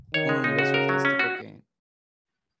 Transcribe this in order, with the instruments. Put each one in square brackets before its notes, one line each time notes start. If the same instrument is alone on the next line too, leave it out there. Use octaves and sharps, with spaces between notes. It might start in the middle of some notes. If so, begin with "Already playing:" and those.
[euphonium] D#3 [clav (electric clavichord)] C#5
[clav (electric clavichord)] G#3
[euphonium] C#3 [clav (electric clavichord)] D#4
[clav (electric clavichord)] F#4
A#4
F#3
C#4
F#4